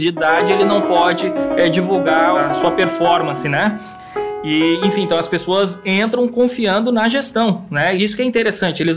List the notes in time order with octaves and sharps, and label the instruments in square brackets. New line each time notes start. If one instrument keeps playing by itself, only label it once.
[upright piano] D#4
B4
G#4
F#4
E4
D#4
D#4
F#4
E4
D#4
C#4
D#4
C#4
E4
D#4
E4
F#4
E4
E4
F#4
G#4
B4
G#4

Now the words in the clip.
de idade, ele não pode é, divulgar a sua performance, né? E, enfim, então as pessoas entram confiando na gestão, né? Isso que é interessante. Eles